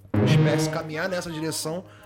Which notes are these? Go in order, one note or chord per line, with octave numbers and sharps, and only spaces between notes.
G#2
B2
D#3